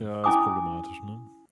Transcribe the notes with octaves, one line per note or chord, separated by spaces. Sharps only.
C#4 E4 G#5 D6 D#6